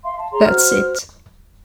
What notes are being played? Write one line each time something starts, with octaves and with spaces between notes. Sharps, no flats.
E5 F5 C6
A5
G#4 C#5 A#5 C6
F#4 C5 F6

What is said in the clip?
That's it.